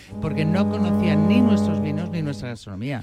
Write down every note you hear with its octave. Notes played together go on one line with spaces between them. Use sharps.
G2 G#3